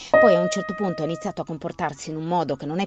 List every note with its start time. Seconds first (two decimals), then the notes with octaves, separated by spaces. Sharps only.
0.14 D#5